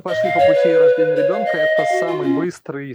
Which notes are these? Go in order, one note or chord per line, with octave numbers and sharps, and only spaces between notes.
D#5
F5
C#5
B4
C#5
F5
D#5
F5
F#4
F4
C#4